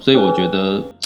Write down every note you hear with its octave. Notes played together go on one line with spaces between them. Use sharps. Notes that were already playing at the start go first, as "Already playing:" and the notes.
C#4 G#4 B4 G#5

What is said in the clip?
所以我觉得